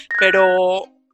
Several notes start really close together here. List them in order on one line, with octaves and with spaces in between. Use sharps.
A#6 G#6 F#6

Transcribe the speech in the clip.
pero